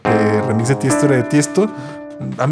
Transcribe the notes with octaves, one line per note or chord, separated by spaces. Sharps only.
G#2 C4
D4 E4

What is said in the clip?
de remix de Tiesto era de Tiesto, han